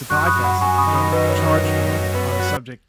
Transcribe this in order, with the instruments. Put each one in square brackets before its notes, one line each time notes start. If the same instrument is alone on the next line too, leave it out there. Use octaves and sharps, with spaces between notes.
[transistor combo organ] F#2 [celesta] C#6 F#6
[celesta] B5 D#6
[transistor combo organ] F#2
[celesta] F#5 B5
[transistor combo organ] F#2 [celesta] G#5 C#6
[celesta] B5 D#6
[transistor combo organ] D#3
[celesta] B5 D#6
[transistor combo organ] F#2 [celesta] B4 D#5
[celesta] C#5
[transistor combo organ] D#3
[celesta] C#5
[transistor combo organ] F#2
F#2
[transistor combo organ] B3 [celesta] B4
[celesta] C#5
[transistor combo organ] F#4